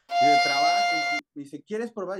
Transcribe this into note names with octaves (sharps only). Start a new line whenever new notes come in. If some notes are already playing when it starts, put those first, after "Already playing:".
F5